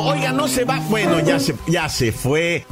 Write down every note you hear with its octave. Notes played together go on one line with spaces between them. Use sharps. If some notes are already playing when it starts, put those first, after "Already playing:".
Already playing: D#3
C3
D#3
F4
B2 D4 E4
B3 C#4